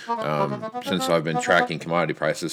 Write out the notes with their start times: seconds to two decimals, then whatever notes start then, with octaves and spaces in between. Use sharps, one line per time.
0.08 A#3
0.17 A3
0.39 G3
0.50 G#3
0.61 A3
0.74 B3
0.86 C#4
0.98 C4
1.34 B3
1.46 B3
1.58 B3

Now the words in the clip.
um, since I've been tracking commodity prices.